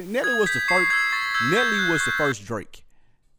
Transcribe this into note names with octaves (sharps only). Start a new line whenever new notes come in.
D#6 G#6
G6 B6
C#6 C7
E6 G6 G#6
C#6 A6
E6 G6 G#6
C#6 G6
F#6
C#6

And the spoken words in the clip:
Nelly was the first. Nelly was the first Drake.